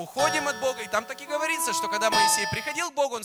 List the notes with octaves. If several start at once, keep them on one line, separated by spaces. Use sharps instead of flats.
F#3 A4 A#5
E4
D#5 E5 A5 C#6